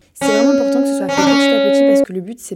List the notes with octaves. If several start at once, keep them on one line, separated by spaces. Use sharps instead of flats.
C#4
C#4
D4
C#4